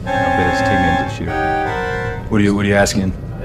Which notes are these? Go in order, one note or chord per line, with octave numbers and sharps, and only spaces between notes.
C4 C#4 C5 C#5 G#5 A5
D#4 G4 C#5 F#5 G5
A#4 C5 F#5 A5 B5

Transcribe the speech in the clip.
I've been his teammate this year. What are you What are you asking?